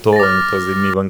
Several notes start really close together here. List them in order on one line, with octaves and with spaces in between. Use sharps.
A6 A#6 D6 F6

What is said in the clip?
to in to zdaj mi ven